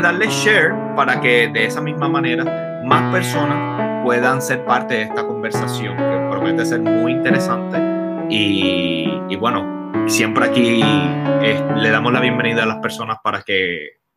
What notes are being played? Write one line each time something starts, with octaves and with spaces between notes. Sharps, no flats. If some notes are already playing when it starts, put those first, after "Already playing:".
Already playing: A2 D4
C#3
A3
D3
B3
E3
E4
B2
D4
A3
B4
A3
G#4
B2
C#4
E3
E4
F#3
E4
E3
C#4
F#3
D4
A2
C#4
D3
C#4
D3
A3
A3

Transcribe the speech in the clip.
darle share para que de esa misma manera más personas puedan ser parte de esta conversación que promete ser muy interesante y, y bueno, siempre aquí le damos la bienvenida a las personas para que